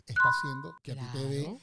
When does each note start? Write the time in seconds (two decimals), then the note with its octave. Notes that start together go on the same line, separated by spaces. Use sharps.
0.16 F#6
0.20 C6
0.24 B5